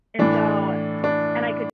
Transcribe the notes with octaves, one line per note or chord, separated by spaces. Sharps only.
A2 E3 D4
D4